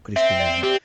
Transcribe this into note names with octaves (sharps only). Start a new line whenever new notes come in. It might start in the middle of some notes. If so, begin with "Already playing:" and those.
C4 E5
D5
C4 G4